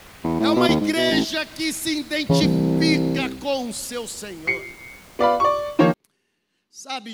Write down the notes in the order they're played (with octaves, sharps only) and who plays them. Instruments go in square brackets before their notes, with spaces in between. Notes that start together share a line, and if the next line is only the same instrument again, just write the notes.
[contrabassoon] E2
A2
B2
D#2
G#2
B2
A1
[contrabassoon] C#3 [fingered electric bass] E3
[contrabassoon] C2 [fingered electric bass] E3 G3 A3
[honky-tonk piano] C7 C#7
B3 D5 F5 B5
D5 C#6
D#3 F3 A#3 C#5